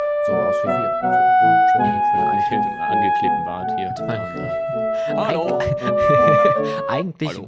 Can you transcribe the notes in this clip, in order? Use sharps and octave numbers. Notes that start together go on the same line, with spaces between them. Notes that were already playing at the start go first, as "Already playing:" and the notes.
Already playing: D5
B2 F#3 A3
C#3 F#3 B3 E5
B2 F#3 B3 F#5
A2 E3 B3
B2 G#3 B3 G#5
C#3 F#3 A3
B2 G#3 B3 G#5
A2 F#3 A3
C#3 G#3 B3
B2 A3 F#5
C#3 E3 A3 E5
D3 F#3 B3
B2 A3
D3 G#3 B3
C#3 F#3 B3 D5
B2 G#3 B3 D5
A2 G#3 B3
D3 A3 C#5